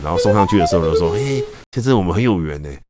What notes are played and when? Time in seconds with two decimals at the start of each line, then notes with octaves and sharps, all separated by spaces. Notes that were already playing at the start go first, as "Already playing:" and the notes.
0.15 B4
0.25 C5
0.37 A5
0.48 B5
0.60 F5
0.71 D5
0.82 B4
0.92 A4
1.03 G#4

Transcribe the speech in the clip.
然后送上去的时候就说，嘿，先生，我们很有缘呢，